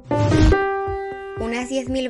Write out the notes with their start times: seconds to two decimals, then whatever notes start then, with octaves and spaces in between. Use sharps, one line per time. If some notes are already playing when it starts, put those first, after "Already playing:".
0.11 D4
0.31 D#4
0.52 G4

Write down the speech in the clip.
Unas 10.000